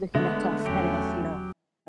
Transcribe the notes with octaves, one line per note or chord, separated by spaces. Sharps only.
D3 G#3 A3 B3 E5
E2 F#3 C#4 G4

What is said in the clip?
looking at us, telling us, you know,